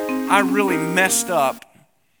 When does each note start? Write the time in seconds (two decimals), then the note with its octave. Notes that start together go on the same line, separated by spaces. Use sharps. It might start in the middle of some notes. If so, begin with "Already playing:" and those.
Already playing: D#4 G#4 C5 D#5
0.09 C4
0.27 G#3 C#4
0.39 C4
0.49 C#4
0.68 D#4 G4 A#4
1.08 A#3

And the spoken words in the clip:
I really messed up,